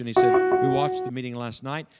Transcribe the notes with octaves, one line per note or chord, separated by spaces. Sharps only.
F#4
F#4
F#4